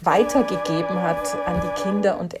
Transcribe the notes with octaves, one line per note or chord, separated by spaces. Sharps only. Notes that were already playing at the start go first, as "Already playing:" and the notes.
D4 B4 D5 G#5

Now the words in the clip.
weitergegeben hat an die Kinder und